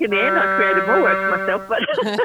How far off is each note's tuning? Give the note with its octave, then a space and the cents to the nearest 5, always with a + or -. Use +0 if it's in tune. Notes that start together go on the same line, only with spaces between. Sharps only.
G3 -30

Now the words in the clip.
in the end I created more work for myself, but